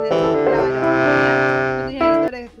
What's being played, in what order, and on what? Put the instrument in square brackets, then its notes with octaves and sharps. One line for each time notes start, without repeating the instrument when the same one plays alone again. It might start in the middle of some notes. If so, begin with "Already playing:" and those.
Already playing: [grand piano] A4 D5
[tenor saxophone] E3 [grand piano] G4 C5
[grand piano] E4 A4
[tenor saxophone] D3
[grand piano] G4 C5
[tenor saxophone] C3 [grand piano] G4 C5
[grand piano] E4
D4
[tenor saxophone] D3 [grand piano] E4